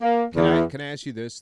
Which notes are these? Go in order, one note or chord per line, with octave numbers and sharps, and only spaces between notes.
A#3
E2